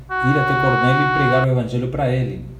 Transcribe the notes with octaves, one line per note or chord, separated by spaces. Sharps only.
F#4